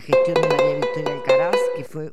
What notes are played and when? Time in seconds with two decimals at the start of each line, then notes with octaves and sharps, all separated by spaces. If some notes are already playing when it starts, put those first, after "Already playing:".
0.13 C5
0.36 B4
0.43 C5
0.50 B4
0.59 C5
0.82 B4
1.06 B4
1.29 C5
1.53 B4